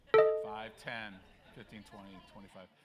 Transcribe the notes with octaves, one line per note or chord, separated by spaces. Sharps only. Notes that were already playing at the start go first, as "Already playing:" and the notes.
A4 D#5